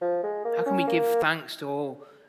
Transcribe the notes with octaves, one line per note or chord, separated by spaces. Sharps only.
F3
G#3
A#3
C#4
A#3